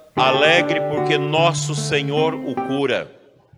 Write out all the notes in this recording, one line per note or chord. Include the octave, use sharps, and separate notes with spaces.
D3 G4
A4
G4
G4
D4
G4
D3 F#4
D3
A3
C4
C4 G4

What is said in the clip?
alegre porque nosso Senhor o cura,